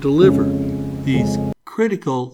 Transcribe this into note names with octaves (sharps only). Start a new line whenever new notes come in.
F2 C#3 G#3 C#4
F2 C#3 G#3 C#4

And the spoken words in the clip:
deliver these critical